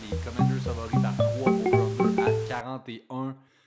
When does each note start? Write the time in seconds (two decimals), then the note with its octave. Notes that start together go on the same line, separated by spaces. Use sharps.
0.12 E2
0.39 C3 G3
0.66 E2
0.93 C3 G3
1.19 A2 D5
1.46 F#3 A3 G4
1.66 F#4
1.73 A2 G4
2.00 F#3 A3 G4
2.18 G4
2.27 A2 A4